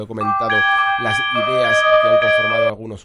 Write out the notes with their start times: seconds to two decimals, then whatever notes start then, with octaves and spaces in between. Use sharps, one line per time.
0.21 G5 D6
0.50 G#6 D7 G7
0.78 D6
1.06 G#6 D7 G7
1.35 D#5 D6
1.64 G#6 D7 G7
1.93 D6
2.22 G#6 D7 G7
2.50 D5 D6